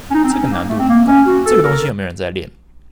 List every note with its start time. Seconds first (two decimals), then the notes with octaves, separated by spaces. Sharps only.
0.10 C#4
0.13 D#4
0.24 C4
0.32 C#4
0.51 A#3
0.69 A3
0.79 C4
0.88 A#3
1.07 C#4
1.26 F#4
1.45 A4
1.63 A#4